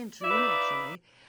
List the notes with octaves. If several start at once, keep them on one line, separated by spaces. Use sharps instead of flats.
D#4 F4 B4 D5 E5